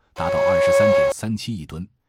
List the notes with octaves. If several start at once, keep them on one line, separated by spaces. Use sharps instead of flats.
C#5